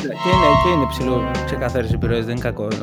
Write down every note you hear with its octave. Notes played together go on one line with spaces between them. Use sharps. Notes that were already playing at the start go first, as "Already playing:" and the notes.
E5 A#5 C6 C#6
B2 C4